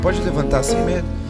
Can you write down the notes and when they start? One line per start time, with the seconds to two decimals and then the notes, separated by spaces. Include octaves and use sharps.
0.08 G#3
0.28 C#3
0.69 A#3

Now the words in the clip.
Pode levantar sem medo,